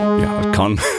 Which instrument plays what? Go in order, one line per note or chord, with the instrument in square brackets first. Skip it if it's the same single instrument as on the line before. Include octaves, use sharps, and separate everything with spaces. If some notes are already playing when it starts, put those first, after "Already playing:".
Already playing: [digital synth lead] G#3